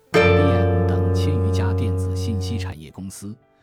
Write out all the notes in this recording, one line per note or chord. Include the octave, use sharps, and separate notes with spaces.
F#2 F3 A4 D5